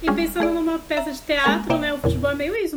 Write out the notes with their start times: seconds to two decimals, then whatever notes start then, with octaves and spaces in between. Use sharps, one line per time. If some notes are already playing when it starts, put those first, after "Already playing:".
0.07 G3 G#3 C#4 D4 F4 G#4
0.40 A3 G#4 D5
0.97 E5 A#5
1.44 G#3 A#3 C#4 A#4 F#5 G#5
1.70 C3 A#3 D5 E5 G5
2.04 E2 A#2 C#3